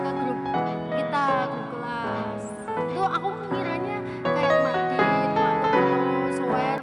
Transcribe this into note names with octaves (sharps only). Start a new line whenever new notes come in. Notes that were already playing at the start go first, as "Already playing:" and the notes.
Already playing: C#3 F#3 C#4 G#5
G#5
G#5
E3 G#3 B3 F#5
D#5
C#3 E3 A3 C#5
A2 G#3 B3
A4
E3 B3 B4
B2 F#3 C#4
E3 B3 C#5
C#5
D#5
F#4
C#3 E3 G#3 G#4
A4
A4
C#3 F#3 C#4 B4
D#3 A3 C#4